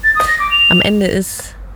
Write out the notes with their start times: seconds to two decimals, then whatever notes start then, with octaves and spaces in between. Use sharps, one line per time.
0.04 A6
0.16 D#6
0.27 A#6
0.39 D6
0.51 F7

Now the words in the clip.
am Ende ist